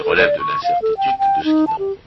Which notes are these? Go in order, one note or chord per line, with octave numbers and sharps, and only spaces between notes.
A4
D5
C#6
F5
A4
G5
G5
D#4
A5
G4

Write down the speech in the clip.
relève de l'incertitude de ce qui n'en